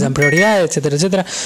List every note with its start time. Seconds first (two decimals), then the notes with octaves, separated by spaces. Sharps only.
0.22 A#6 C#7
0.37 A#6 C#7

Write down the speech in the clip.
dan prioridad, etcétera, etcétera.